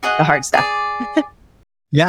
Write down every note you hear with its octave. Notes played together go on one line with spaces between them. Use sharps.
F#4 G#4 D#5 F#5
G#4 D5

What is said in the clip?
the hard stuff. yeah.